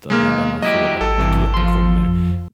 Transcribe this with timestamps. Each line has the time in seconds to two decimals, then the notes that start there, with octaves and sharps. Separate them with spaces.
0.10 B1 G#3 A#3 F6
0.62 F#3 E4 G4 D#5
1.01 G#1 A4
1.18 G2 C3 E3
1.54 F3 C6
2.07 F2